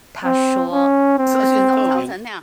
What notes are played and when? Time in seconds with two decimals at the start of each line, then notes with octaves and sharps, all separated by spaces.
0.24 C4
0.72 C#4
1.18 C4